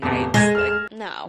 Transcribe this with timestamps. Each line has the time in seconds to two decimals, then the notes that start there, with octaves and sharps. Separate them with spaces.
0.02 D1 E2 C3
0.34 G#3 G#6 A#6 G7
0.55 F6 E7
0.68 F6